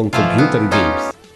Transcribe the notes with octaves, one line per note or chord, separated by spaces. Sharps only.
B2 E3 F3 A3 E4 F4
B3 C4
C#4 D#4 F4 G4 G5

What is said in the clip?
on computer games